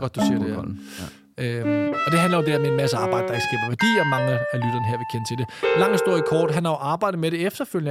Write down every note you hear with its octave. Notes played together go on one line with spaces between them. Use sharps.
G#3 C#4
D4
E5
A#4
F#3
G#5
A#5 G6 C7
D5
A5
G4 A4 A#4 C5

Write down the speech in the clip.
Godt, du siger det. Ja. Ja. Øhm, og det handler jo der med en masse arbejde, der ikke skaber værdi, og mange af lytterne her vil kende til det. Lang historie kort, han har jo arbejdet med det efterfølgende.